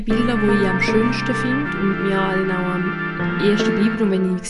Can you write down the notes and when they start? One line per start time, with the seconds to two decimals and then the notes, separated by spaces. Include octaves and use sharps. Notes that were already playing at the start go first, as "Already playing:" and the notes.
0.10 C3 G3 A3 D4 A4
0.48 A#3
0.88 C3 G3 A3 D4 A4
1.65 E3 G3 D4 F4 A4
2.43 E3 G3 D4 F4 A4
3.19 E3 F3 G3 A#3 F4 A4
3.59 A3